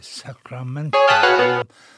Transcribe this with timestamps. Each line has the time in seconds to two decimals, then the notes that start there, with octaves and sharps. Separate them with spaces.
0.93 G#4 C#5 G#5
1.07 F5 G5 A5 D#6 F#6 B6
1.23 F#4 B4 C#5 F5 F#5
1.39 B3